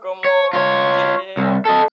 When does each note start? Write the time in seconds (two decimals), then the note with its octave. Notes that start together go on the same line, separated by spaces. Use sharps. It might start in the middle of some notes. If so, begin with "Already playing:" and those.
0.25 C#5
0.53 F4 C#5
1.37 C2
1.65 A4 D#5